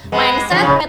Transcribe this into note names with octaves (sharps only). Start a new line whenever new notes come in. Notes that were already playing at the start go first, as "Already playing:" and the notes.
G#3 B3
C#3 F3
C#3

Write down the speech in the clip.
mindset,